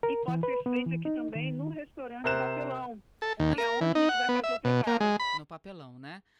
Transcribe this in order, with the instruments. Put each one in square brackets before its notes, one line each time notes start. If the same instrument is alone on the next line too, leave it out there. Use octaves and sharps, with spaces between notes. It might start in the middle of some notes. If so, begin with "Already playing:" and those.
[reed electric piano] A#4
E3
B4
B3
E3
D#4
D#3
[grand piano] C3 A#4 C5 F#6 E7
[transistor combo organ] A4
D#2
A#4
E3
D#4
F#5
B3
E5
B2
A#3
G#3
B5